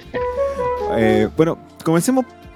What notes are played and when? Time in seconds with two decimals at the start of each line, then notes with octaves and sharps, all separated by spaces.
0.14 B4
0.37 C#5
0.58 B4
0.80 G#4
1.01 F#4